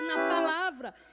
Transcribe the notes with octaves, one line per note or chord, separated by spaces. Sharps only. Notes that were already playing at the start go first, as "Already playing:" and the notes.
Already playing: B4
C#4 E4 G4